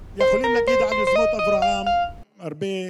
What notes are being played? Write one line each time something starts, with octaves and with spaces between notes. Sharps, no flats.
C5
A#4
C5
C5
C5
D#5
D#5
F5
F5